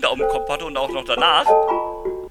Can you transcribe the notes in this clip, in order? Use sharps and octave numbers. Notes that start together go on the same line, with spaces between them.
A4 C5 G5
F4 G#5
B4 F#5 C#6 D6
A4 C#5 D#5 G5 A5
F4 G#5 A#5 B5 C#6
F#4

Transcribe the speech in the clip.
da auf dem Kopf hatte und auch noch danach.